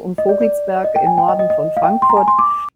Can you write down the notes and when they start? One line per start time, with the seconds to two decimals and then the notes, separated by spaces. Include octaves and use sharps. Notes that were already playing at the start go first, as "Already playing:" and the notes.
0.18 D#5
0.29 D5
0.41 D5
0.84 D#5
0.96 G5
1.07 G#5
1.18 G5
1.28 D#5
1.39 D#5
1.50 D#5
1.77 F5
1.84 G5
2.02 C6
2.10 A#5
2.17 G#5
2.28 C6
2.39 D6